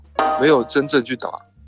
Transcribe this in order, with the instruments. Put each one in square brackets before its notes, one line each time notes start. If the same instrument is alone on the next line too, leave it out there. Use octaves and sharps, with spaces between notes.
[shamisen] D#3